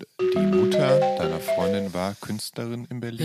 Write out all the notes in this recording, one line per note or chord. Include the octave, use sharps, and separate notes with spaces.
F#4
G3
F#4
D#5
C5
G5
G4
E5
B4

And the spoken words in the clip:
die Mutter deiner Freundin war Künstlerin in Berlin?